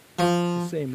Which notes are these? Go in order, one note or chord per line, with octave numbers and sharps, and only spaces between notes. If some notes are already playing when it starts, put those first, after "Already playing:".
F3